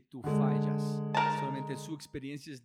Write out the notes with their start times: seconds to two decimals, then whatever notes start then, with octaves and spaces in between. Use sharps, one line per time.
0.24 D3 G#3
1.14 A#4 A5